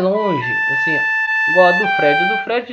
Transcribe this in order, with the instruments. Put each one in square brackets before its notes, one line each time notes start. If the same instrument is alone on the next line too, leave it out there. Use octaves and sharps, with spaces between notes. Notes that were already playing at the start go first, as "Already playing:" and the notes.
[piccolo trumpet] B5
A5
A5
G5